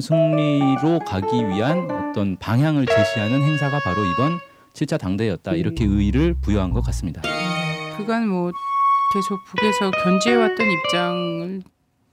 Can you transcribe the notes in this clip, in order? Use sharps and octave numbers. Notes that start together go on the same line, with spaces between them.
E5
D5
G4
F#5
G#4
A4
D4
G4
C5
D4
A#4 C#5 E5
E3
C2
A#1
D#3 D#5 F5 C#7
C#6
B4
D#5
F#4
C5
D5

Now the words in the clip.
승리로 가기 위한 어떤 방향을 제시하는 행사가 바로 이번 7차 당대였다 이렇게 의의를 부여한 것 같습니다. 네. 그간 뭐 계속 북에서 견제해왔던 입장을